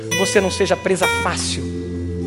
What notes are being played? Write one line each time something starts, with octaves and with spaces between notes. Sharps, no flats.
B4
A#4